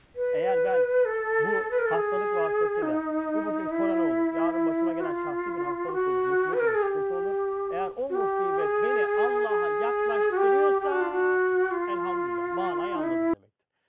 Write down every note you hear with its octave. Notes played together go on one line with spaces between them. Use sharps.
B4
A4
B4
A#4
A4
G#4
D#4
E4
F#4
F4
G4
F#4
B4
A#4
A4
G#4
G4
F#4
G4
G#4
G#4
F#4
G4
G4
F#4
F4
F#4
F4
D#4
E4